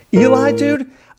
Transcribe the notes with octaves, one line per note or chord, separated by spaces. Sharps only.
A2 A#4